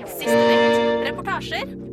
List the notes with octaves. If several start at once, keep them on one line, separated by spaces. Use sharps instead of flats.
A#3 D5